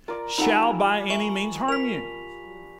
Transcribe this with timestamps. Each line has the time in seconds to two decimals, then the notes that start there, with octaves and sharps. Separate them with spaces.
0.08 F4 A#4 D5
0.38 F3 G3 D#4 A4 D5 F#5 G#5 B5
1.10 E5 G#5 C#6 F#7
1.68 A#4 B6 F7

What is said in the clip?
shall by any means harm you.